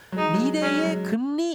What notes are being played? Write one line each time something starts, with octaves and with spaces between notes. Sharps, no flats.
F#3
G#3 D#4
F#3
G#3
G#3 C#4
G#3
F#3
G#3